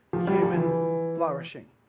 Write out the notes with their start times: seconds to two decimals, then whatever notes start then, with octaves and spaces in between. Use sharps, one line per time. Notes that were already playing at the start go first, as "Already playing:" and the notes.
0.13 F3
0.27 G3
0.42 F3
0.56 E3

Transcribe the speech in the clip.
human flourishing.